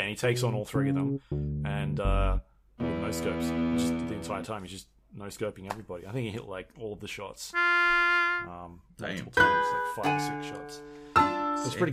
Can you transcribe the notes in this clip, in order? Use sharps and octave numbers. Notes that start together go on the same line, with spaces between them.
B2
C#3
D2
F#1
E2 B3
F4
G#4 B4 F#6 G6
D3 F#5 G#5
D4 F4 A5 E6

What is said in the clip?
and he takes on all three of them, and uh, with no scopes, just the entire time he's just no scoping everybody. I think he hit like all of the shots, um, Damn. multiple times, like five or six shots. It was pretty